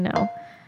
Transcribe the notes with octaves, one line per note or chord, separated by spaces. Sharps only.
F5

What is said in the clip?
know.